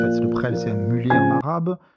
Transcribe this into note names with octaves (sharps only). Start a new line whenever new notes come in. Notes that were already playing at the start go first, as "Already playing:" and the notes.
Already playing: A#2 F3 A#3 F#6
A#2 F3 A#3
C#3 F3 C4 G#5 G#6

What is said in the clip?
fait. Le brel c'est un mulet en arabe.